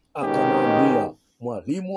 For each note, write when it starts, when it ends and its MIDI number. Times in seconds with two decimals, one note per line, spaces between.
0.23 1.05 44
0.23 1.05 47
0.23 1.05 51
0.23 1.05 56
0.23 1.05 61
0.23 1.05 67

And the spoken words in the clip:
akamwambia, mwalimu